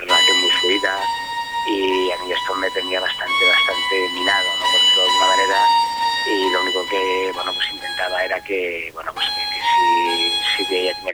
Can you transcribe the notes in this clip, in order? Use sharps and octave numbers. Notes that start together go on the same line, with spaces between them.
B5
B5
A#5
B5
B5
C#6
B5
B5
B5
B5
A#5
A#5
B5
B5
G#5
G#5
G#5
A#5
G#5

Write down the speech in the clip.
relación muy fluida y a mí esto me tenía bastante, bastante minado, ¿no? Por decirlo de alguna manera y lo único que bueno pues intentaba era que bueno pues que, si, si ella tenía